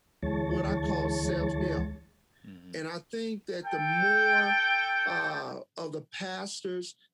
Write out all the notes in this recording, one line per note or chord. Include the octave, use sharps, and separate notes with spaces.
D2 E3 G#3 C#5 A5
A4 G5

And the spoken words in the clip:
what I call self help. Mm-hmm. And I think that the more uh, of the pastors,